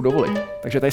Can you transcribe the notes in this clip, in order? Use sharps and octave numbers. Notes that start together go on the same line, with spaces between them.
G#4
B4
G#3
D5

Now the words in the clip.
dovolit. Takže tady